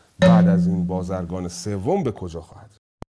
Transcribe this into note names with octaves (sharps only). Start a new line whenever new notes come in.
F3 C#5